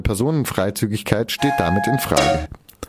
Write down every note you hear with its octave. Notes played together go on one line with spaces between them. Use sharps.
F5 G#5
D#4 C#5 F5 F#5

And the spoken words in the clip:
Personenfreizügigkeit steht damit in Frage.